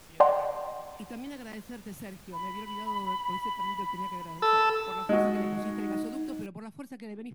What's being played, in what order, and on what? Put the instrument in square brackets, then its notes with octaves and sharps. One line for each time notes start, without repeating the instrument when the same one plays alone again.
[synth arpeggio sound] D5 D#5 F#5 G5 A#5 C6
[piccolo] B5
[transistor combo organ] A4 E6
[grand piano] G#3 F#4 [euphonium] D#4